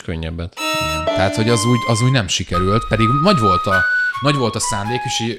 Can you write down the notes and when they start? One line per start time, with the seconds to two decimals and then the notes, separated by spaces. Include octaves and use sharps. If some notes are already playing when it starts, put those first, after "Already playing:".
0.57 D#4 E6
1.07 D4 E5
1.49 C6
2.54 D#6
3.26 D#6
3.72 F#6
4.14 C#6
4.63 B5
4.85 G#5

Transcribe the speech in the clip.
könnyebbet. Igen. Tehát, hogy az úgy, az úgy nem sikerült, pedig nagy volt a, nagy volt a szándék, és